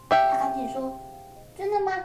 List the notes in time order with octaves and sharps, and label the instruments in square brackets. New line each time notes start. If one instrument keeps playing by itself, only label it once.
[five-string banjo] G4 E5 G5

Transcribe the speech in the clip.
他赶紧说：“真的吗？